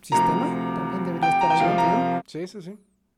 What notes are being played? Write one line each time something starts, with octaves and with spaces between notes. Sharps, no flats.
D2 C3 F3 A#5
G5
A#5
G5
C2 C3 F3 F5
A#5